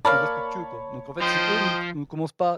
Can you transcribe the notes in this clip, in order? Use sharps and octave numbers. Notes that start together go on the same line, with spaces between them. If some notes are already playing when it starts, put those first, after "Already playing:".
A#3 A#4 C#5 D5 A5 B5
F3 C5 D#5 G5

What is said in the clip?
plus respectueux. Quoi. Donc en fait, si eux ne, ne commencent pas.